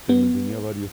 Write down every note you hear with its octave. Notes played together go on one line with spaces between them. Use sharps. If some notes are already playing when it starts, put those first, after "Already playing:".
B3